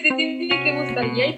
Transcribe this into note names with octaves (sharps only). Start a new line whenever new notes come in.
C4
C3 C#4 F#4
B2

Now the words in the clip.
te tiene que gustar y hay